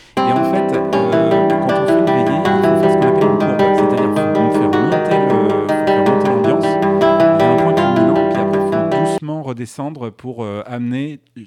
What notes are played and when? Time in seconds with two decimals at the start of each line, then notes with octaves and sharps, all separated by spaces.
0.17 G2 C4
0.36 E3
0.55 G3
0.74 G2
0.93 G2 C#4
1.12 E3
1.31 G3
1.50 G2
1.69 G2 D4
1.88 E3
2.07 G3
2.27 G2
2.45 G2 F#4
2.64 E3
2.83 G3
3.02 G2
3.21 G#2
3.40 D#3
3.59 G3
3.78 G#2
3.97 G#2
4.16 D#3
4.35 G3
4.54 G#2
4.73 G#2 F#4
4.92 D#3
5.11 G3
5.30 G#2
5.50 G#2
5.69 D#3
5.87 G3
6.06 G#2
6.25 G2
6.44 E3
6.63 G3
6.82 G2
7.01 G2 E4
7.20 E3
7.40 G3
7.58 G2
7.77 G2 F4
7.96 E3
8.16 G3
8.35 G2
8.53 G2
8.72 E3
8.91 G3